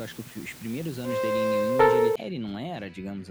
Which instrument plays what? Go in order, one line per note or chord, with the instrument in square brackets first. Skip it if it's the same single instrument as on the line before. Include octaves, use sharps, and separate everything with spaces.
[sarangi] C5
[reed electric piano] A4 A#4